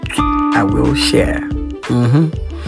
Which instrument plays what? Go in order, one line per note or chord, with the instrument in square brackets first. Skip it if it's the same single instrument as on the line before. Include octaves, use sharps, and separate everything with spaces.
[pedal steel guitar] D4 D6 D#6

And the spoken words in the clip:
I will share. Mm-hmm.